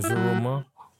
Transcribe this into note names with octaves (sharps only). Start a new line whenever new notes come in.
E4
G4
F#3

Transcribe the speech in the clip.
ce roman,